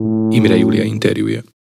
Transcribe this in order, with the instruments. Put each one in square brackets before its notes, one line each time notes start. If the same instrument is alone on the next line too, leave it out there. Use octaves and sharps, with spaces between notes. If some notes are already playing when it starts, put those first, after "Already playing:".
Already playing: [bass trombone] A2